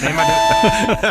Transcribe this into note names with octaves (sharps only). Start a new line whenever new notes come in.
E4 A5